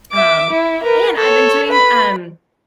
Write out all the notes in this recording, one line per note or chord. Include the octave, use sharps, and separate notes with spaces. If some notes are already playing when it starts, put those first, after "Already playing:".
E5 D6
E4
A#4 B4
A4 C#5
B4 B5